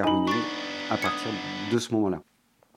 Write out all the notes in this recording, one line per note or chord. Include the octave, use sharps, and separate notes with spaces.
D#4 G#5 B5 F#7
B3 D4 C#6 A6
D#6 G#6 C#7